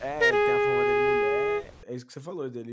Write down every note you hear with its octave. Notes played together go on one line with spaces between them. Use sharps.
A#4
G#4